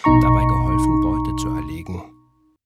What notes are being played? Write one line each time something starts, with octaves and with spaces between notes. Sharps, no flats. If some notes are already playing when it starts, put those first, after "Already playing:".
A#1 B2 D#4 A#5 C#6